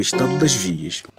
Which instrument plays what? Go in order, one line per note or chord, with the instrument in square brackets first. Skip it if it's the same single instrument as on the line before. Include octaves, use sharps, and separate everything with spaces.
[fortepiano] F#3 [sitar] F4